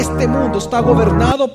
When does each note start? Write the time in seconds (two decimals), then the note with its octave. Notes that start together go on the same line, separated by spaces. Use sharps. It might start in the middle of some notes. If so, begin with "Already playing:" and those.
Already playing: D#2 D#3
0.26 D#4
0.73 D#2 C#3 E3 F#4